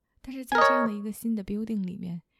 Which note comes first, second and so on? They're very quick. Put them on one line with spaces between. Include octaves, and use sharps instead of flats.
G#5 A#4 D#5 C#5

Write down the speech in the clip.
但是在这样的一个新的 building 里面，